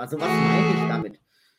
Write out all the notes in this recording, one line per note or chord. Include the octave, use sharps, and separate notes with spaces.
E3 A3 F#4 G#4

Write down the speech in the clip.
Also was meine ich damit?